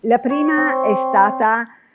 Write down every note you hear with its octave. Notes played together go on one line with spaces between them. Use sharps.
G5
C#5
C4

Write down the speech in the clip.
La prima è stata